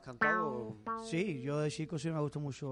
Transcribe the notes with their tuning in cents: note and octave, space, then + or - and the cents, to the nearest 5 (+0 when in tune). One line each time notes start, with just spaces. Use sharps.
A3 -15
A3 +40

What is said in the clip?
cantado. Sí, yo de chico sí me gusta mucho.